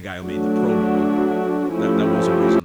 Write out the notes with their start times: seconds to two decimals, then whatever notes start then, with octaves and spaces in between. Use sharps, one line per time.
0.24 F#3 A3 D4 F#4
1.73 F3 A3 C#4 E4 G4